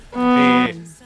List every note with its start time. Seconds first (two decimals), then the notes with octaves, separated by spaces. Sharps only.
0.16 B3